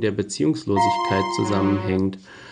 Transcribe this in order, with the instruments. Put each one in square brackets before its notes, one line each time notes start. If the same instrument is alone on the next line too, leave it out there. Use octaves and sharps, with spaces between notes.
[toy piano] F4 F5 A#5 [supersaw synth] C6
[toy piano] F4 G5
[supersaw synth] F#3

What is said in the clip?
der Beziehungslosigkeit zusammenhängt.